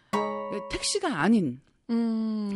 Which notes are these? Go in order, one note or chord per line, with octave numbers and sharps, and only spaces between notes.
G#3 C#5 A#5 B5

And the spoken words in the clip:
택시가 아닌 음.